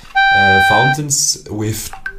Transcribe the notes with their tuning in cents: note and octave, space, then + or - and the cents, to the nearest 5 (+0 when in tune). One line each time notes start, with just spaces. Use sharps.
G5 +0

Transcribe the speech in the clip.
Äh, Fountains with